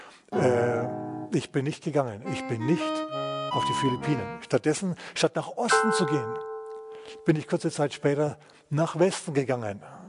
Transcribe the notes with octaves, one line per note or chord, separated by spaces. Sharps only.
G#2 B2 D#3 G#3 B3 F#4
C4
D#4
D#5
C#3 D#5
C#2 B5
A#3
A4 G5 C6 E6 F#6 G6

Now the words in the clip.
Äh, ich bin nicht gegangen. Ich bin nicht auf die Philippinen. Stattdessen, statt nach Osten zu gehen, bin ich kurze Zeit später nach Westen gegangen.